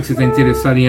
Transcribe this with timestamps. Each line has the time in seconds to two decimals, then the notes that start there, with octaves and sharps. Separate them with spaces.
0.11 E4
0.16 E5
0.21 A4